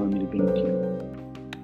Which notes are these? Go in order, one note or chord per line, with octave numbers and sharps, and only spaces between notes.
F#3 A4 B4 C5